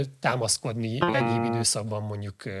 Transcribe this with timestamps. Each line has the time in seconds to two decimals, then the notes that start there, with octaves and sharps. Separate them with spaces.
1.02 F3
1.08 A2
1.14 C#4
1.20 A#2